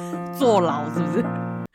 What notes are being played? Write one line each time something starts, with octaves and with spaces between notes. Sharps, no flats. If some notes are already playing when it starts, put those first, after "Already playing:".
Already playing: F3
F3
A#2
A#2
F3
A#2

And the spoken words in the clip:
坐牢？是不是